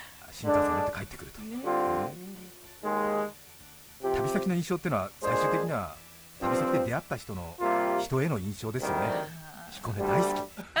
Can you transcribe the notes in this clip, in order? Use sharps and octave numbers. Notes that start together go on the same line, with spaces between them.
D3 G#3 D4
D3 G3 C4 F4
D#2 D#3 G#3
C3 F3 C4 G4
A#2 G#3 D4 G#4 C5
G2 F3 C4
C3 G3 A#3 F4
D2 C3 D#3 G3
D2 D3 G3